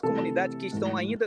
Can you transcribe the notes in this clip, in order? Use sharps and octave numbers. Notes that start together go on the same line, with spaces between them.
C3 E3 A3 A4
G#2 E3 A3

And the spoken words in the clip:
comunidades que estão ainda